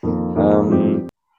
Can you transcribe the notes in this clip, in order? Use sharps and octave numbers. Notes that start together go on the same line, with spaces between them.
F2 D#3 A#3
F2 D#3 A#3
G2 F3 C4 G4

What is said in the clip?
Ähm,